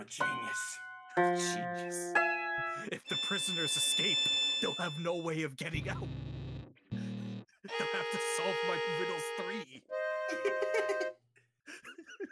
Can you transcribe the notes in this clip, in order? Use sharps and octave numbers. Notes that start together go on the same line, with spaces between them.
F#5 C6
F3
E5 G#5
A6 E7
C2 G#2 C3 D#3
A#2 G3 A#3
G#4 A#4
C5 D#5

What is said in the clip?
a genius. Genius. If the prisoners escape, they'll have no way of getting out. They'll have to solve my riddles three.